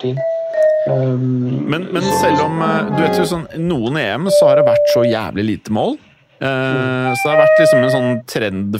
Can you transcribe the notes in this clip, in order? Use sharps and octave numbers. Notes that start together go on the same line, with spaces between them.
E5
D#5
F#1 F#3 C5 A5
G#3 A3 B3 C4
F#2 F#3 G#3 C4 C#4 G#4
D5
G5
D#5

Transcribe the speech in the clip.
tid. Um, men, men så, selv om eh, du vet jo sånn, noen EM så har det vært så jævlig lite mål. Uh, så det har vært liksom en sånn trend,